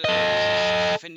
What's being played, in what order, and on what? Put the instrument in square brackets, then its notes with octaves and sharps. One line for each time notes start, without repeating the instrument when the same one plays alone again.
[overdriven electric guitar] A4 D#5